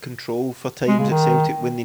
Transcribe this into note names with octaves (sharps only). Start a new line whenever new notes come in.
G#3
C#3
D#3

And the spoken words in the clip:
control for times at Celtic when they